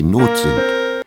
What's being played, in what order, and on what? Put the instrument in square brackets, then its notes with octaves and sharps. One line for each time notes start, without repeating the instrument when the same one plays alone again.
[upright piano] A#3 [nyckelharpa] A#4
[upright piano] C4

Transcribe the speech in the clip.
in Not sind.